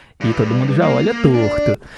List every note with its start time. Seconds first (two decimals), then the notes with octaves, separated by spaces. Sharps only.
0.21 G2
0.82 A#3
1.34 D4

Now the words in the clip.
e todo mundo já olha torto.